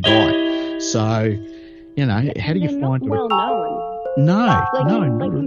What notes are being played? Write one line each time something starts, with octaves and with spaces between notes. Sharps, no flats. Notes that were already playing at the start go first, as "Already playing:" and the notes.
E4 G4 C#5 D#5
A4
G5 G#5 A#5 C#6 E6 F7
A4 F5
C5
F#5 G5 A5 C#6 E6 G6
D4 F4 D5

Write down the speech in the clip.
die. So, you know, how do you they're find well known. No, like no, like not at all.